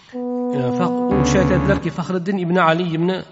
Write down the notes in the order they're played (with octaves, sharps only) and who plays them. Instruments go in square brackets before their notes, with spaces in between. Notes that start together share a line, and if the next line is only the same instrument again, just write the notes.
[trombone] B3
[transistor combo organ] D2 C#3